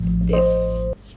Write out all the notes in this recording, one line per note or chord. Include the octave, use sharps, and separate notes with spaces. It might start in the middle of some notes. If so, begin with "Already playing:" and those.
Already playing: A1 A2 F3
C5 D#5